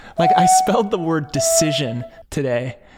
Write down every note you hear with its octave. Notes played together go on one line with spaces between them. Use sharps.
E5
F#5
E5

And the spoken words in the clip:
Like I spelled the word decision today.